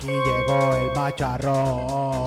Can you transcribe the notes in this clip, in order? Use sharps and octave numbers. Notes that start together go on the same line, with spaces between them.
C5 C#6